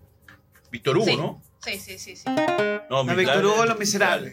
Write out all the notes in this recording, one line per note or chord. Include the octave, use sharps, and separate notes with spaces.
C4
D#4
F4
G#3